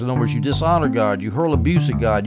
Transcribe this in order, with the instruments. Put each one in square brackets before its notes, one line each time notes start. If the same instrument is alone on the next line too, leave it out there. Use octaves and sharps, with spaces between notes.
[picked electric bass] D3
G1
C4
E2
D3
D2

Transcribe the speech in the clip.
In other words, you dishonor God, you hurl abuse at God,